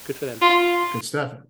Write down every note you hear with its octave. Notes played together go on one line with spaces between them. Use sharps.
F4